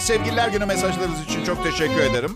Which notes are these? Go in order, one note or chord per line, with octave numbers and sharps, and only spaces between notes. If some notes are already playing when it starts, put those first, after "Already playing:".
Already playing: F#4
G2 D#3 A3 D4
G4
C3 F#3 C4 F#4
A#2 A3 C4 D#4
F#4
A2 C4 C5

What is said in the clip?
Sevgililer günü mesajlarınız için çok teşekkür ederim.